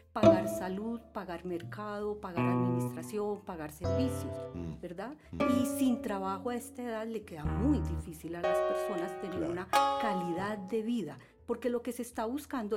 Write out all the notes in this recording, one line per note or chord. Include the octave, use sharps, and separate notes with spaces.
G#2 E4
B2
F#2 C3 D4 B4 E5
C#4 D5
D#2 D#3
F#4 C#5 D#5 G5
C#4 G#4